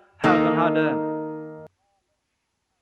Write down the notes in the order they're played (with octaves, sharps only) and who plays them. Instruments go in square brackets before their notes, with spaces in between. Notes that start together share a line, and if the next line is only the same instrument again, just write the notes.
[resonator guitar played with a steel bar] D#3 A#3 D#4 A4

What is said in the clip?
Herren hadde